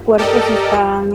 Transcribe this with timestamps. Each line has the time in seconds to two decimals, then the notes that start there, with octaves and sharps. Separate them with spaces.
0.18 G4 A4 A#4 D5 D#5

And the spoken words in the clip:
cuerpos están